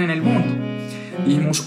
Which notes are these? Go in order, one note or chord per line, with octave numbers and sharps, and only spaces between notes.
B2 G#3 C#4
G#3
F3 F#3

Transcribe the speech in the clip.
en el mundo. Dijimos,